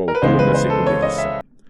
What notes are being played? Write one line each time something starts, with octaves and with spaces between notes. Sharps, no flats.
A#4
B4
C#2 C#3 E3 G#3 B3 C5
B4
C5
A4
C#5
D#5
E5